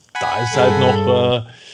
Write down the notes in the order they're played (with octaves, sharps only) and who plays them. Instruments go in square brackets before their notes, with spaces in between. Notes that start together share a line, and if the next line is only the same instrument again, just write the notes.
[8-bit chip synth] F#5 G#5 B5
[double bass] G2 [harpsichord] C#3 G#3 [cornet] A4